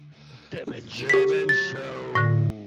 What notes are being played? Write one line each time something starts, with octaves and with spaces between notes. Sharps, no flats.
G4 B6
A6
A2 D3 A#6